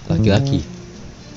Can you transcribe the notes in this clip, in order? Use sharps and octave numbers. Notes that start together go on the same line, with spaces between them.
E3
A2
F#2
C#3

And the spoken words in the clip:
laki-laki